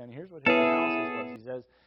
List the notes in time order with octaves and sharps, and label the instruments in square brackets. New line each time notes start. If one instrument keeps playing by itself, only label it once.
[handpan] B3 [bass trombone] E4 [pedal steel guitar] G#4 A4 [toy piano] B4 C#5 E5